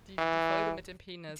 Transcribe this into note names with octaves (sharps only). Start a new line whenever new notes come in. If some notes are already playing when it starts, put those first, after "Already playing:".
E3